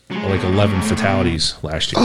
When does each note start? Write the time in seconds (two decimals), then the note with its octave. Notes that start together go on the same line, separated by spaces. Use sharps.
0.11 F#3
0.17 G#3
0.28 A2
0.35 B2
0.40 A2
0.52 G#2
0.62 A2
0.73 G#2
0.85 A2
0.96 A2
1.07 B2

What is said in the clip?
like eleven fatalities last year.